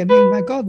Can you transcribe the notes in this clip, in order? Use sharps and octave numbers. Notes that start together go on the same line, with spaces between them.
B4